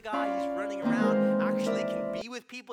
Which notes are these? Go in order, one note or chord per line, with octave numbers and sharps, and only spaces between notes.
C#4 F4 D5 F5 B5 C#6
D#3 E3 A#3 C4 D#4
G#3 A#4 C5
E4 A#4 D5 E5